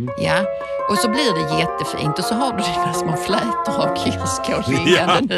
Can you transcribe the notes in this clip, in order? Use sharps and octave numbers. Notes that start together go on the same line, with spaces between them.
C#5
C#5
E5
C#5
C5
F4
A#4
A#4
A#3
G4
E4
G#4
A#3
E4
F3
F4
F3
F3
E4
E4
C#4
F3
E5
C4
E5
E5
G#4
E4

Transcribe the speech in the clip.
Ja? Och så blir det jättefint och så har du dina små flätor av kirskål liggande